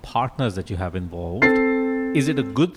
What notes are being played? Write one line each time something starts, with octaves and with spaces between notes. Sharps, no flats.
C4 A4 A6 C7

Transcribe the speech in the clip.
partners that you have involved is it a good